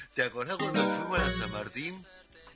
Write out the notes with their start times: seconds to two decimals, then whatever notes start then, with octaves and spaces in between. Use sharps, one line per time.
0.59 D#3 C4
0.74 G3 A#3 D#4 A#4 B4 G5
1.17 A#1 F#3 C#6 F#6 G#6 A#6